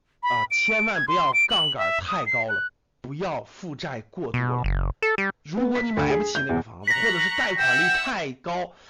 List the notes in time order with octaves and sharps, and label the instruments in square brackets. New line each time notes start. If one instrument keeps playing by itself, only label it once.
[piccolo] B5
D7
G#6
C6
D7
F#7
E5
D#6
C7
F#6
[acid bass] B2
F#1
A4
G3
[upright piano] B3
B6
D2
G#4
G6
E2
[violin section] A#5 C#6 F#6 [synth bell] A#6 B6
[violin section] E5 F#5 E6 [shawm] G5